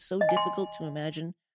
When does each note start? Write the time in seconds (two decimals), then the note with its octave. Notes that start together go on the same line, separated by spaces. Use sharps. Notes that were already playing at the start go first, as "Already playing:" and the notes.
0.21 D#5
0.29 G#5
0.37 C6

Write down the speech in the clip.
so difficult to imagine